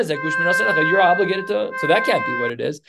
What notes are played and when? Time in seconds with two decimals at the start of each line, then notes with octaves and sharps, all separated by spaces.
0.14 C5
1.70 C5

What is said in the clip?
You're obligated to. So that can't be what it is.